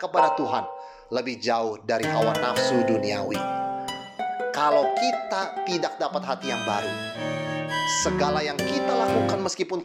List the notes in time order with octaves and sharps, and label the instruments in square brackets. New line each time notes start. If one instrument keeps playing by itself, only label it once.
[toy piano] A#4 B4 C#5 G5 A#5 C6
[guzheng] D#3
A3
B4
C3
G3
B5
[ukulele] F#5
B4
C#5
E5
G4
F5
E5
F#5
G4
A#4
[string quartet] F#3
G3 E4 D#6 G6
A2 E5 G#6
A#2 D#3 D#4 C#5 D5 G5
B5 G6 G#6
D#2 F#3
[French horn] G3 [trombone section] C4 [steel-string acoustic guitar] D5
[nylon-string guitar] G#2 C3 F3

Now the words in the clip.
kepada Tuhan, lebih jauh dari hawa nafsu duniawi. Kalau kita tidak dapat hati yang baru, segala yang kita lakukan meskipun